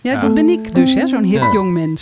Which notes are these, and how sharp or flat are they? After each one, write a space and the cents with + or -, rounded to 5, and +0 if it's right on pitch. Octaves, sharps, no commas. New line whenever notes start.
A3 -5
C4 +0
B5 +5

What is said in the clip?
Ja, dat ben ik dus, hè? zo'n hip Ja. jong mens.